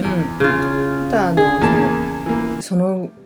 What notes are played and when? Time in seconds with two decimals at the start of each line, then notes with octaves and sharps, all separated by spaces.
0.04 E2
0.40 C#3 F4
1.37 G#4
1.61 E2 A#3 A5
2.26 E3 A#3